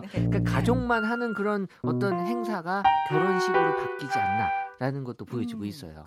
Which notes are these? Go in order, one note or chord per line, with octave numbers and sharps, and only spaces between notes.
A#1
F6
B2
F4
G5 A#5
F#4
G4 B4
G5